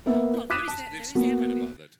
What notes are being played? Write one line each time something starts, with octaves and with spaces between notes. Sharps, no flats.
A#3 B3 A#4 B4 E5
D6 D#6 F#6 B6 D#7 E7
A5
A#3 B3 F#4